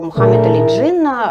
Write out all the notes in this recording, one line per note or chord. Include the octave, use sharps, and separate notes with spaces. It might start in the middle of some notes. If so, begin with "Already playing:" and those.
A#2 A3 D4 G#4 A#4
E4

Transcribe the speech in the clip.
Мухаммед Али Джинна,